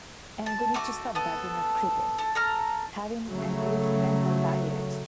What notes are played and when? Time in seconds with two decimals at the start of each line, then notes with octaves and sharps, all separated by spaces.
0.46 A5
0.74 A3 F#4 D6
1.15 B3 A4
2.18 A4
2.35 A4 A#5 F6
3.27 C#3 F#3 A3